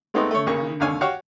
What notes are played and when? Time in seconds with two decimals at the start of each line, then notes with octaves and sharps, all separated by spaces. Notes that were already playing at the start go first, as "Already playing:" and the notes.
0.14 G#3 A3 B3 C4 D#4
0.31 A3 C#5
0.46 B1 C#3 A#3 C#6
0.80 D#2 D3 C#5 F5 G#5
1.01 F#4 G4 C#5 F5